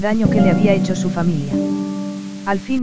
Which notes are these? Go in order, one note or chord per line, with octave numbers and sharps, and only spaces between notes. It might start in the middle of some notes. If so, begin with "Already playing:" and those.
C3 D#3 F#3 B3 C#4
G3 F5
G3 D4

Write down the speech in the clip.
daño que le había hecho su familia. Al fin